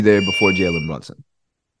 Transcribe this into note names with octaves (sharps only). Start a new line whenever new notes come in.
D7 F7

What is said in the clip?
there before Jalen Brunson.